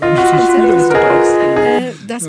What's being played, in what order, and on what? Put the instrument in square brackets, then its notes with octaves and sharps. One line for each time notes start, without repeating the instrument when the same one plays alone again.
[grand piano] F4 [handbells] D#5
[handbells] F4 [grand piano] F#4
[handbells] F4
F4
B4
B4
[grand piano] A#4
[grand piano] G#4 [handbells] D#5
[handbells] F4
D#5
D#5
[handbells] D#4 [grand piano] G#4